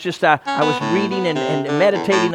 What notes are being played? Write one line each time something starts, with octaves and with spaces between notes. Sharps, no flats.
C#4
B3
A2
B3
C3
D3
E2
A2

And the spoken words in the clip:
just uh, I was reading and, and meditating